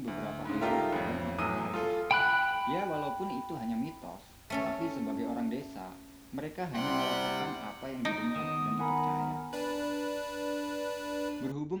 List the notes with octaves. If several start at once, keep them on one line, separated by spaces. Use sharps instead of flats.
D2
G#2 C#3
D#4 F4 G4 A4 A#4 E5
A1 F2
E2 A2 F#3 D#6 E6 D#7
F4 A4
G5 B5 F#6
A3 C#4 A4
C3 G3 E4 F#5 G5 C6
D#4 D7
D#3 B3 D#6
A#4 F#5 G#5 B5
D4 B4